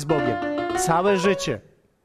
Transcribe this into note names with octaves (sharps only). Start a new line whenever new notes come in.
F4
D4
F4
D4
F4
F4
F#4
B4
C#5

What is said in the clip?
z Bogiem? Całe życie.